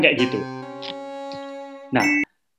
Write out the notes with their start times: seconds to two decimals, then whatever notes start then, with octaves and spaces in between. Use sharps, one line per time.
0.18 C3
0.62 C#4
2.00 D4 B6 C#7 E7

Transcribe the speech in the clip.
kayak gitu. Nah,